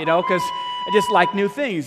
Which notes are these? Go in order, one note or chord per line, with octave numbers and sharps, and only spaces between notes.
B5
C6
B5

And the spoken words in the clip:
you know, because I just like new things.